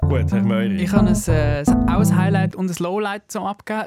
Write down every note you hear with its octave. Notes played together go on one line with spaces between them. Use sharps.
F2 D3
G3
F#1 A#2 G#3 A3
D1 A#2
E1 A1 A3 B3
A2 E3 G3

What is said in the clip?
Gut, Herr Meury. Ich habe ein, äh, auch ein Highlight und ein Lowlight so abgegeben.